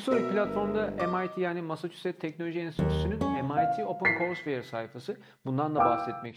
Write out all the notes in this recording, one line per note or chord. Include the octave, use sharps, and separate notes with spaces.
B2 B3 A#4 E5
G1
D#5 D6
D#2 F#3
C#4
F5
B6 C7
F5 G5 D6 E6